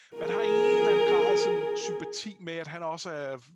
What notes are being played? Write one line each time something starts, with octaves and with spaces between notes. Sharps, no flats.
G#4 A#4